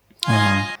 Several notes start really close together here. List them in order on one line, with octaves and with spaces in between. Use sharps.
F4 G#5 D#5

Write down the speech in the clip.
Ага.